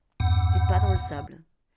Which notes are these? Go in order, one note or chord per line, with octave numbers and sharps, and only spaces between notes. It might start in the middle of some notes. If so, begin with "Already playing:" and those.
E2 G2 F#5